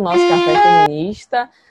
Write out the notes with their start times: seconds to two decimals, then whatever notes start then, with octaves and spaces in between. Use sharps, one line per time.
0.12 F4
0.55 G#4